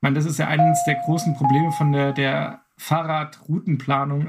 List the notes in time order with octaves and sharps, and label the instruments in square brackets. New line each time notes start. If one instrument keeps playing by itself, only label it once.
[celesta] F5
G#5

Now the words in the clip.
meine, das ist ja eines der großen Probleme von der, der Fahrradroutenplanung.